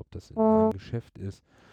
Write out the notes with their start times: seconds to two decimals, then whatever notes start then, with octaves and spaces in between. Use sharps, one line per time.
0.37 A3